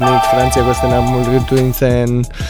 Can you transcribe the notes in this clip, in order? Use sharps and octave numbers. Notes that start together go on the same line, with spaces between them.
E5 G5 A5 D6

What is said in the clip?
nik Frantziako estena mulgitu dintzen